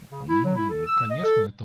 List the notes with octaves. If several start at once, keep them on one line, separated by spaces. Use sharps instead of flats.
C#3
E4
F#3
E4
A4
E6
D#5
A4